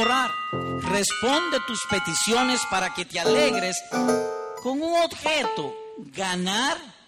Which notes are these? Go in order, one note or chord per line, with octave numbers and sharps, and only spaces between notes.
D#6 B6 F7
F2 C3 F3
E2 A#5
D#6 F#6 C#7 D7 F7 F#7
C6 F6 B6 F7 G7
G#5 F6 C#7 F#7
G#5 A5 D6 F6 C7 D#7
C#2 D3 A3 B3 D#5
F5
F2 D3 B3 F#4 A4 D6
A4 A#4 C5 D#5 E5 F#5
B5
A#5
A4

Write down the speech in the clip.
orar, responde tus peticiones para que te alegres con un objeto, ganar